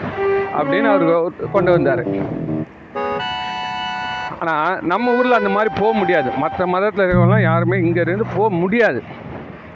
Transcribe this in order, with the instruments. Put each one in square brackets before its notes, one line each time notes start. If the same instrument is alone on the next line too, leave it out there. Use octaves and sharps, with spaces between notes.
[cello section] G4
C#4
[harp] D#1 B2 B4
[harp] D2 E3 A5 [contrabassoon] F3
[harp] D#3 E3 G#3
[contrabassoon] G2
E1
[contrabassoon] D#2 [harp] A2
[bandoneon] B3 G#4 C#5
F#5 A5 B5 F#6
[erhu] B4
G5
[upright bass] B2 F#3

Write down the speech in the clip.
அப்படின்னு அவர் கொண்டு வந்தார். ஆனால் நம்ம ஊரில் அந்த மாதிரி போக முடியாது. மற்ற மதத்தில் இருக்கிறவங்களாம் யாருமே இங்கேருந்து போக முடியாது.